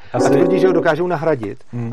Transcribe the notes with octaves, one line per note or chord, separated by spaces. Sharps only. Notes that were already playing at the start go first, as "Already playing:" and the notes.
C4 D4 F#4 G4 B4 C#5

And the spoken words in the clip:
Asi... A tvrdí, že ho dokážou nahradit, hmm.